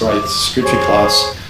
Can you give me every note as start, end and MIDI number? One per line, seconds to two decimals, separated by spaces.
0.09 0.44 86
0.63 1.29 68
0.63 1.29 72
0.63 1.29 73
0.63 1.29 85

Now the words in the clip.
grade scripture class,